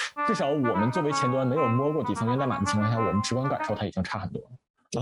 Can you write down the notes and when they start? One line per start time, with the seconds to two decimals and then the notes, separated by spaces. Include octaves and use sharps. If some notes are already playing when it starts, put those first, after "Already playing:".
0.17 D4
0.64 D4
0.74 E4
0.79 D#4
0.95 D#4
1.11 C#4
1.57 C4
2.04 B3
2.16 A#3
2.27 B3
2.38 C#4
2.51 C#4
2.66 D4
2.81 D4
2.97 C4
3.44 D4
3.60 D#4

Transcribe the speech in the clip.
至少我们作为前端没有摸过底层源代码的情况下，我们直观感受它已经差很多了。